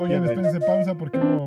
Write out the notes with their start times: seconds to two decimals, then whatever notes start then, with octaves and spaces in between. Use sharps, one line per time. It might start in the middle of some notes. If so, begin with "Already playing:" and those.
Already playing: F4
0.09 C5
0.26 D5
0.44 D#5
0.61 D#5
1.13 C4
1.21 D4